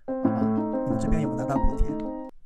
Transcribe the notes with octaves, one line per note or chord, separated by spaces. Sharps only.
C4
A2
A3
D#4
C4
A2
A3
D#4
C4
A2 A#5
A3
D#4
C4